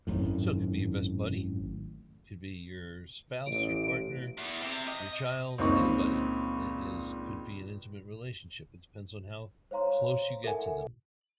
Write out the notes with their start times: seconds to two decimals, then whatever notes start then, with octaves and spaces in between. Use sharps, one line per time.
0.07 G#1 F#2 A2
3.47 A1 D7
4.38 E2
4.61 C3
4.87 D#5
5.58 C#2 A#2 C4 D#4 C#6
9.71 C5 C#5 F5 A#5 C6
10.44 A4 A#4 E5 F#5 G#5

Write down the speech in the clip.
So it could be your best buddy, could be your spouse, your partner, your child, anybody i- is could be an intimate relationship. It depends on how close you get to them.